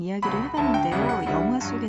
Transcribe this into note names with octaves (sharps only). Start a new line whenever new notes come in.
C#2 B2 F#3 B5
D2 D3 F#3 A5
G5
E2 C#3 E3 G3 F#5
F#5
D2 D3 G3
G2 F#3